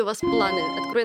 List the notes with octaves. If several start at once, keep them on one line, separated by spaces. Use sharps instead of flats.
C#4 F4 C6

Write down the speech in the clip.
у вас планы. Открой